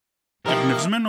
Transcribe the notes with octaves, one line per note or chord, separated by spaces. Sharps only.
E3 F3 A#3 D#4 G4 A#4